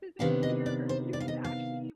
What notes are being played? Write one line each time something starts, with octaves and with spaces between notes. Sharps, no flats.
C3 D#3 B3 D4 F5
D#5
D5
C5
D5
F5
D#5
F5